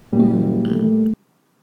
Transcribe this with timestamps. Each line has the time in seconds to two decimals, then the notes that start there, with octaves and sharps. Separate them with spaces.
0.12 F#1 A#2 G3
0.70 A3